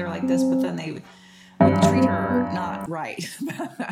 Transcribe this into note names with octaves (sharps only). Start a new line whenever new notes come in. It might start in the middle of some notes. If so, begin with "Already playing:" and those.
Already playing: F#2
C4
G2 C4
F#2
G2
C4
B3